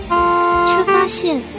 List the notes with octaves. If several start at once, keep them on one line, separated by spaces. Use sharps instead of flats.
F4
G4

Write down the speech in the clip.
却发现